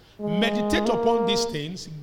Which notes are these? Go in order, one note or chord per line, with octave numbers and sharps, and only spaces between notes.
G#3
A#3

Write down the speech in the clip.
Meditate upon these things.